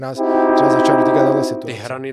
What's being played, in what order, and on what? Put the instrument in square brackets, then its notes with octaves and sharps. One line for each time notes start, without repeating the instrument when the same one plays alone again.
[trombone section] C4 D#4 E4 F#4 G4